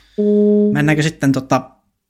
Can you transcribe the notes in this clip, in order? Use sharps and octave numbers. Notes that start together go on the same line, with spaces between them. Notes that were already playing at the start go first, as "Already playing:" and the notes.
G#3